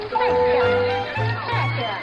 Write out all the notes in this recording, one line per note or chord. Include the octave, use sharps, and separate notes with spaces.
B3 B4 A5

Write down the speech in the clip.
份证或者